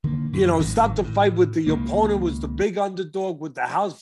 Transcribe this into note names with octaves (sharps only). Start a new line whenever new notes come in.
D3 D#3 A#3
F#2 A#2
G#1 A2 D#3
A2
C#2 D#3 A#3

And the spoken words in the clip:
you know, stopped the fight with the opponent was the big underdog with the house